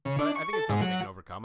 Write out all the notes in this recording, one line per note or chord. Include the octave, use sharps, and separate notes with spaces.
C#3
D4
C#6
A4
G#2
F#3